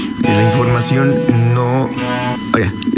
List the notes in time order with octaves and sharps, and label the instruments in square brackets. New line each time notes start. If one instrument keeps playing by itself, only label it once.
[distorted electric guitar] E3 G#5 [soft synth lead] B4
[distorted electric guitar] B2 B3